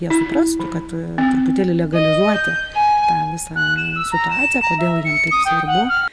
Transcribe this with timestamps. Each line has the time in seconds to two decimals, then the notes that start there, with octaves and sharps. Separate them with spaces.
0.10 E4
0.60 F3
1.18 C4
1.92 D#5
2.35 G6
2.75 G#5
3.56 F#6
3.77 E7
3.96 E6
4.12 A#5
4.30 E7
4.62 A#5
4.78 E5
5.05 C#7
5.31 D#6
5.45 G5
5.67 F#5
5.89 F6